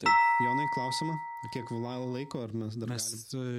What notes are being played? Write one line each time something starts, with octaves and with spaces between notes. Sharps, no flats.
A#5 E6 B6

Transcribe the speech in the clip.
taip. Jonai, klausimą, kiek la- laiko ar mes dar Mes galim?